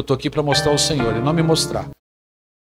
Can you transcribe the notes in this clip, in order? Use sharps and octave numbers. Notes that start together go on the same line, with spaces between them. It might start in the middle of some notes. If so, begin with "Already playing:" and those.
C#2 D#3 D5 G5
D3 F3 F4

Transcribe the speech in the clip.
estou aqui para mostrar o Senhor e não me mostrar.